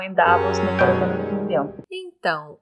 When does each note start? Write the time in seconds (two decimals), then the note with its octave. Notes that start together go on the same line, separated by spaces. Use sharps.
0.23 F#2 F#3 C#4 G4 G#4 A#4
0.79 B2 D#3 G3 G#3 G5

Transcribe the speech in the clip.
em Davos, no Fórum Econômico Mundial. Então,